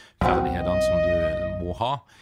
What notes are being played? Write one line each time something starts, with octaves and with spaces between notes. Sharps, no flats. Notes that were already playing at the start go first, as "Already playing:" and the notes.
B1 E2 F3 C4 F#4
D#5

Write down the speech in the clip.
ferdighetene som du må ha,